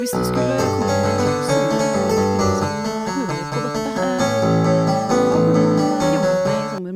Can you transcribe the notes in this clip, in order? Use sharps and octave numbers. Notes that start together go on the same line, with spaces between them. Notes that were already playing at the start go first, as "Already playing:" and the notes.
Already playing: B4
B1
B2
G2 A4
G2
C#4
D3
B3
D3
D3 C#4
A3
C#4
G2
A4
G2
F#2 D4
D3
A3
F#3
D3
D3
A3
F#3
A2 C#4
A1
A2
G3
A1 B3
A1
A2
G3
E2 C#4
F#3
D3